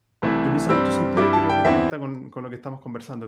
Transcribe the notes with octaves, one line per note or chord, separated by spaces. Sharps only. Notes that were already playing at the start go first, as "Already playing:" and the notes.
C2 C3 E3 A3 E4
G2 G3 C4 E6
G2 G3 E4 D6
A5
G5
E2 E3 C4 E4 E5